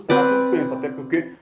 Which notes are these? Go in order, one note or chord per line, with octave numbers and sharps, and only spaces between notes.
C4 B4 D5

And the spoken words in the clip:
será suspenso, até porque